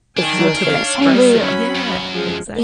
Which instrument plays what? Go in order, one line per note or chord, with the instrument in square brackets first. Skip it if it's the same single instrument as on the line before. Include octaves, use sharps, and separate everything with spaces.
[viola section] D#3 G#5 [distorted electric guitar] D4
[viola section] C#5 F5
[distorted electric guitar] G2 D#3 [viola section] G3
[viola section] F#3 C#4 B5
[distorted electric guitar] F#2
[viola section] F3 G#3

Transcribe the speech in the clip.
if how you're to feeling express angry. it. Yeah, exactly.